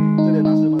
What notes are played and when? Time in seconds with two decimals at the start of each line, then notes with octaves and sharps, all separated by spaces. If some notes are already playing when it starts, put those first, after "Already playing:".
Already playing: D#3 G#3
0.18 D#4
0.45 D#4